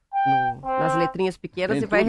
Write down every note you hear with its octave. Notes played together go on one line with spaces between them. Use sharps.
G5
C4